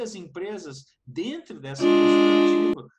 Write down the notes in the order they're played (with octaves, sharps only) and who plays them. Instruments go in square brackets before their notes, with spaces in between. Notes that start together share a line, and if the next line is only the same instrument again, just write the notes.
[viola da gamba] G#3 D4 [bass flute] F4